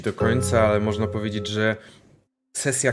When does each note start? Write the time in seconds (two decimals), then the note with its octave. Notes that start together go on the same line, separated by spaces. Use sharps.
0.20 F#2 G#4 C5 E6